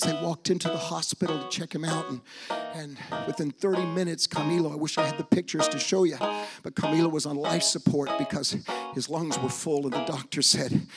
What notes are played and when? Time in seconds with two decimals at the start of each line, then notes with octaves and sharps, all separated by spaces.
0.02 B3 E4 B4
0.65 B3 E4 B4
1.26 B3 F#4 C#5
1.88 B3 F#4 C#5
2.50 E3 A#3 D#4
3.12 E3 A#3 D#4
3.73 G#3 D#4 A#4 C#5
4.36 G#3 D#4 A#4 C#5
4.97 A#3 D#4 A#4 D#5
5.59 A#3 D#4 A#4 D#5
6.21 G#3 D#4 G#4
6.83 G#3 D#4 G#4
7.44 C#4 E4 G#4 D#5
8.07 C#4 E4 G#4 D#5
8.68 A#3 C#4 F#4 B4
9.31 A#3 C#4 F#4 B4
9.92 A#3 C#4 E4 G#4 B4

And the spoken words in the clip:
So they walked into the hospital to check him out. And, and within 30 minutes, Camilo, I wish I had the pictures to show you, but Camilo was on life support because his lungs were full. And the doctor said,